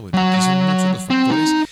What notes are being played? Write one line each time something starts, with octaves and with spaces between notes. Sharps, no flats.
F#3 F#5
C4
D#4